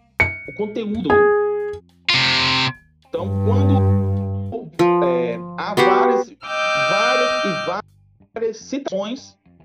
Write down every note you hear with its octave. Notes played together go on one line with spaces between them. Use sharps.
C#7
G#4
C3 F4
G2
F3
B3 F#4 G4 C5
D#5 G5 D6 E6 F6 G6